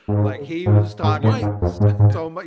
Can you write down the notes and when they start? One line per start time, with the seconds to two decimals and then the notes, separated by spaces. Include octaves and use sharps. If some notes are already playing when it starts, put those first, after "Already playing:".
0.08 G#2
0.66 G#2
1.03 G#2
1.23 A2
1.42 G#2
1.62 F2
1.80 G#2
1.99 G#2